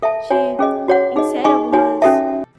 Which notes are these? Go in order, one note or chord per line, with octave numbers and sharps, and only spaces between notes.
A4 E5 A5
F#4 C#5 G#5
C#4 G#4 D#5
F#4 C#5 F#5
D#4 G#4 D#5
D#4 G#4 D#5 G#5 C#6
D#4 F#4 C#5 G#5
C#4 F#4 A4 E5 A5